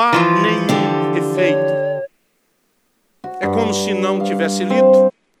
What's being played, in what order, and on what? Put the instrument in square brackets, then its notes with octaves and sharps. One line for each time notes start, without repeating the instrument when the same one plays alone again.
[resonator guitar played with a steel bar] E3 F3 F4
[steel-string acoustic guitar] D3 G4 A4
[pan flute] C#5
[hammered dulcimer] F#4
G2
F5
C4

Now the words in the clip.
há nenhum efeito. É como se não tivesse lido.